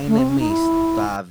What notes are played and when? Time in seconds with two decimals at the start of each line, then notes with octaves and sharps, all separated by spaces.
0.08 A3
0.18 C4
0.29 C#4
0.39 D#4
0.50 E4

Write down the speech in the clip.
είναι μυς, τα